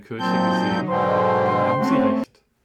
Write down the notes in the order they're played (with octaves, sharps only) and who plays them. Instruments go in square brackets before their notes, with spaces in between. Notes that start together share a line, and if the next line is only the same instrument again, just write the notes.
[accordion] A#2 C4 G6 [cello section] F#3 D#4 [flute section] A5
[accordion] G#2 B2 D3 [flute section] C5 G5 C6
[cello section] A3 C4 C#4 [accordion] F#4